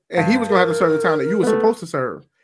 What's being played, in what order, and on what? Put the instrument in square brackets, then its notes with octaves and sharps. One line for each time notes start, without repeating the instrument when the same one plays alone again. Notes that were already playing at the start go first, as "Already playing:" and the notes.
[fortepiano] G2
[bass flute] A#4
[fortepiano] A3 B3